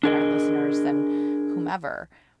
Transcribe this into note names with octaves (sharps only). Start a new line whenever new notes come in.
D4 G#4 A#4 D#5